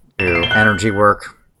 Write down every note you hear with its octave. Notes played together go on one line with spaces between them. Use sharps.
E7
D7
C7
G7
F#6